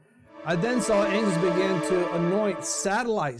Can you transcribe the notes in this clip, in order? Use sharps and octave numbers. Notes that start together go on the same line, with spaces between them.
D#4 E4 A4 C#5 D5 D6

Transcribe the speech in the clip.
I then saw angels begin to anoint satellite